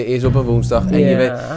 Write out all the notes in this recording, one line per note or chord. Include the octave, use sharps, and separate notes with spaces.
B1
F#3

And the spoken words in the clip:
is op een woensdag en je, weet,